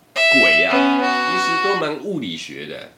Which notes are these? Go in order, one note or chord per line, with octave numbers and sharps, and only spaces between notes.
E5
B3 C#4
F#4